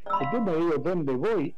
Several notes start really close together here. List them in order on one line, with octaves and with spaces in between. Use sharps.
D5 E6 B5 C6 F5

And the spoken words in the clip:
el tema digo, ¿dónde voy?